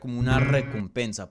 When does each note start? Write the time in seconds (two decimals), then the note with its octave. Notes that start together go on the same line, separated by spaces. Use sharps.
0.21 B2
0.31 B2
0.38 C#3